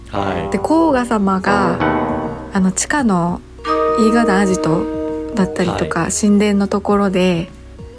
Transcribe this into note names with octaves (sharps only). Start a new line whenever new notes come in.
G2
E2 B2
D#2 B2 A3 F#5
D#4 A#4 D#5 D6 D#6